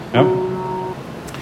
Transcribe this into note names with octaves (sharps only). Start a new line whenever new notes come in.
F#3